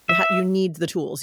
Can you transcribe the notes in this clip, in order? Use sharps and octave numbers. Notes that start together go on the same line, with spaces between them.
E5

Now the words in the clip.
You, ha- you need the tools.